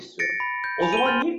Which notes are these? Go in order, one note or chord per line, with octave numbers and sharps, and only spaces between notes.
A6 A#6 C#7 D7
B5
G6
G#5 B5 F7
D#7 G7
C6 F6 G6 A6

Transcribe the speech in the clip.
istiyorum. O zaman niye